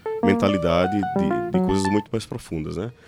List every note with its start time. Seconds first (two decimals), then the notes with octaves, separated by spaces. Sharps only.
0.06 A4
0.23 A#3
0.49 D5
0.70 C#5
0.84 F#5
1.03 F#5
1.16 G3
1.31 F4
1.54 F#3
1.69 A5
1.85 A5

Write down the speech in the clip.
mentalidade de, de coisas muito mais profundas, né?